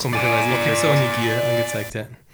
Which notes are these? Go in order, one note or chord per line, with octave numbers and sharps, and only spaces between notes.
D5 G#5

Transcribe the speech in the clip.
komischerweise. Ich Okay, krieg krass. Sony Gear angezeigt, ja.